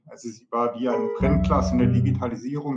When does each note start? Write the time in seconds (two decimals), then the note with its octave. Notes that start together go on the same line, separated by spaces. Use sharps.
0.90 G#4 A#4 B5
1.20 B1 E2 F#3 E5
1.82 F#2 B2 G3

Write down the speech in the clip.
Also sie war wie ein Brennglas in der Digitalisierung.